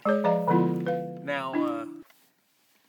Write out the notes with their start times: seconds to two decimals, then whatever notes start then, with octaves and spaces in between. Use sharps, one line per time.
0.05 G#3 G#4 C#5
0.24 F3 G#4 D5 D#5 F5 A#5
0.48 D3 F3 G#3 B3 E4 F4
0.86 B4 F5
1.54 D4 E4